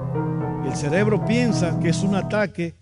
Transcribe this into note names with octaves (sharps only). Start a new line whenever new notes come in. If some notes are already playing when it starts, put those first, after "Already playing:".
Already playing: E2 C3 C5
D#3 A#4
E2 A4
E2
C3
E2 E4
B2 D#4
G3
E2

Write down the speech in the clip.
Y el cerebro piensa que es un ataque